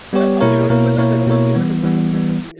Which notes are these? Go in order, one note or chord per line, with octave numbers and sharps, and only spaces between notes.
G3 B3 G4 C#5
B2 A#3 E4 A#4 C#5
B2 A#3 E4 A#4 C#5
B2 A#3 E4 A#4 C#5
B2 A#3 E4 A#4 C#5
E3 G3 B3
E3 G3 B3
E3 G3 B3